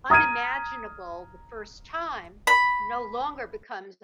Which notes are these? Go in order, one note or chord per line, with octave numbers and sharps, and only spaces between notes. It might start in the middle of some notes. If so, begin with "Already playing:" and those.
A#5 D#6 F6 G#6 D#7
B5